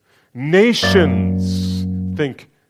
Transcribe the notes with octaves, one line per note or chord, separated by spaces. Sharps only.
F#2 A#3 D5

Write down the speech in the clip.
Nations, think